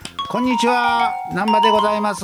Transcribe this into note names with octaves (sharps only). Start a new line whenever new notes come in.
C#6
B5
A#5
G#5
G5
F#5
A#5
B5
C6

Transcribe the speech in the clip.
こんにちは、南波でございます。